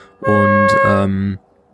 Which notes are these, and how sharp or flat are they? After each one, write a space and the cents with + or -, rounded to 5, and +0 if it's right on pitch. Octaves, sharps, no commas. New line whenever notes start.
C#5 -35